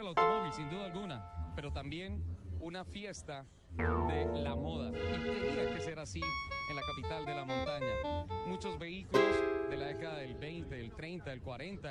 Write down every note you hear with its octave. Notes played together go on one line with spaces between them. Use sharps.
A4 F5 C6
E2 A#3 F4 A4 A#4
D2
G#1 G#4 B4 F5
B1
C#6
C#6
D6
A4
F4
C4
D5
C5
D4
A4
A4
E4 G4 G#4 C5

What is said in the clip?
del automóvil, sin duda alguna, pero también una fiesta de la moda. Y tenía que ser así en la capital de la montaña. Muchos vehículos de la década del 20, del 30, del 40,